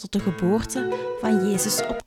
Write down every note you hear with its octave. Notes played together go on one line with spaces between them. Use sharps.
A2
F#4
B4
G#2 F#4
D#3 B3
A#4 E5 F5